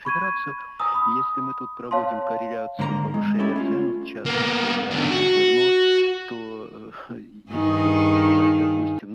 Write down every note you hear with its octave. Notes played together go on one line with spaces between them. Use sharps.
B5 C#6 G#6 D#7
G#5 A#5 D#6 E6
B5 D#6
C#5 F5 A5 C6
G#2 D3 A#3 A#4 A#5
G#3
C#4 E4 G4 A4 D#5
A3 C#4 F4
A#3 B3
E2 D3
F#4
G2 D#3 G#4